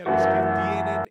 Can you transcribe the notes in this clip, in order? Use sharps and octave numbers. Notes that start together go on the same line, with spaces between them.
F#2 E3 A3 F#4